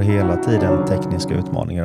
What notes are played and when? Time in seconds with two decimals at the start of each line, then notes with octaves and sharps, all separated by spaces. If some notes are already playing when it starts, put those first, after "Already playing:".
Already playing: A1 G2 E3
0.09 E4
0.22 F#4
0.34 F#4
0.46 D#4
0.57 D#2 C#3 F#3 D4
0.69 C#4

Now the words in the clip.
hela tiden tekniska utmaningar